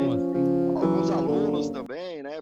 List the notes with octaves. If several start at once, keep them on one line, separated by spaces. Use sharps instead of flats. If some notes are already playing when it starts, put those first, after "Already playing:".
Already playing: F3 C#4
C#3 F3
E3 F#3
D3 A#3